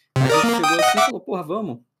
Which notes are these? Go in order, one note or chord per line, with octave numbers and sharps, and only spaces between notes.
C3
A#4 D5 D#6
A#3
G5 D#6
D#5 F#5
E5 F#5 D6